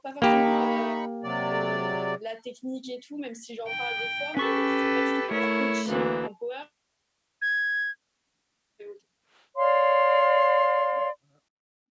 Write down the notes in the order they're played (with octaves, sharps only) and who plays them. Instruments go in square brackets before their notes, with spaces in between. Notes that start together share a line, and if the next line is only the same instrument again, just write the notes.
[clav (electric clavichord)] A#3 G4 [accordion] D#4 B5 C#6
[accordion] C3 F#3 D5
[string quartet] G5
[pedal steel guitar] C#4 C#6 [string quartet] G4 A4 B4
[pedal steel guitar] A3 [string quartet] E4 A#4 C#5
[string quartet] D2 E3 A#3
[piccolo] G#6
[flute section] C#5 D5 F5 C6